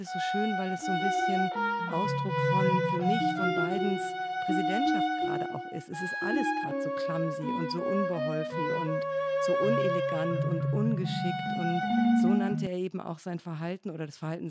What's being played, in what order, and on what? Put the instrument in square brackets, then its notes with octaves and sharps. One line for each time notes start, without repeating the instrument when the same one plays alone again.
[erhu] F#5
[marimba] D#4 [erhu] F#5
[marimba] F#4
F4
[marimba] G#3 [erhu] A#4
[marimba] F3
[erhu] B4
[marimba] C#3
[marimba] D#3 [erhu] B4
[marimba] C#3
D#3
D#3
F3
[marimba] F3 [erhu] F#5
[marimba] D#4
[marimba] F#4 [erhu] F5
[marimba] F4
[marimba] F#4 [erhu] F#5
[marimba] D#4
D#4
F4
[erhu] G#5
[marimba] F4
D#4
[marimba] C#4 [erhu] C#5
[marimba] B3 [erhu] B4
[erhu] C#5
[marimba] B3 [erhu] D#5
[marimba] D#3 [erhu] B4
[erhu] C#5
[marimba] C#3
C#3
D#3
C#3
D#3
G#3
[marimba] F#3 [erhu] F#5
[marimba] G#3
G#3
A#3
G#3
A#3
G#3
A#3
G#3
D#3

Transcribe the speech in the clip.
es so schön, weil es so ein bisschen Ausdruck von, für mich, von Bidens Präsidentschaft gerade auch ist. Es ist alles gerade so clumsy und so unbeholfen und so unelegant und ungeschickt und so nannte er eben auch sein Verhalten oder das Verhalten